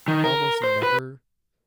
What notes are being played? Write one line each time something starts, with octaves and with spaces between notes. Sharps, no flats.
D#3
A#4
C5
B4